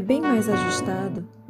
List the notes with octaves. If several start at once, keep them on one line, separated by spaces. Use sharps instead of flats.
A#3
G3 F#4
B2
G1 F#4
D3
C3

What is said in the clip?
bem mais ajustado